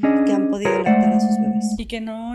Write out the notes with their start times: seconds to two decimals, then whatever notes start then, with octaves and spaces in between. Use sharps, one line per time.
0.03 C#4 D4 G#4 D#5
0.65 F4 G4 G#4 A#4 B4 C#5
0.86 G#3 A3 C5 D5 F#5